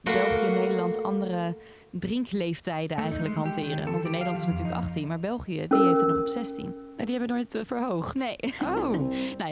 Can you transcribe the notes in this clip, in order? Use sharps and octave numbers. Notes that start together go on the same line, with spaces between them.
A3 A#3 F#4 B5 C6
A3
D#4
G#3
G4
D#3
A4
G4
F5
F3
F2
D#4
C#4 A#4
C2
C4